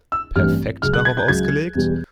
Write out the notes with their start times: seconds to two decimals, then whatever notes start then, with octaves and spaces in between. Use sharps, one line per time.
0.12 E6
0.35 A1 G2 E3 G3 C4 F6
0.82 C#2 C#3 F#3 F6
0.93 F#6
1.05 G#6
1.17 G6
1.28 C#2 C#3 F#3 G#6
1.75 E2 B2 G3